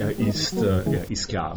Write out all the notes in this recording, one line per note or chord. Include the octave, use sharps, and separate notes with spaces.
D3
G3 B3 D#4
D#3
F#3 A#3
F#2
C#3 E3 G#3